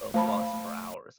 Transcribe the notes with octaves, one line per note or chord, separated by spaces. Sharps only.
A3 C5 A5 B5
A3